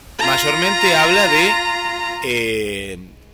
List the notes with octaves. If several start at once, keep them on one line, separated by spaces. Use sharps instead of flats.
F4 A#5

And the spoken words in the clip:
mayormente habla de. Eh,